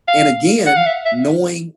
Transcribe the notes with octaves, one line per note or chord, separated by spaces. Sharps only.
F5
F#5
F5
E5
E5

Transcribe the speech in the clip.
And again, knowing